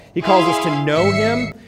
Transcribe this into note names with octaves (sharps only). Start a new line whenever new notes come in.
E4 G#4 E5 F5 C6
G#1 E5 C7 C#7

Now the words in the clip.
He calls us to know Him